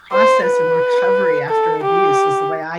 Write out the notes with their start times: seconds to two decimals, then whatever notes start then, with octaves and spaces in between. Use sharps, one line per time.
0.13 C5
0.46 B4
1.50 A4
1.84 G4